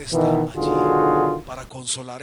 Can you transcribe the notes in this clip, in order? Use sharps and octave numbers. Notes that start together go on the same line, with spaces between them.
B2 D#3 E3
B1 D3 D#3 F4 F#4 G#4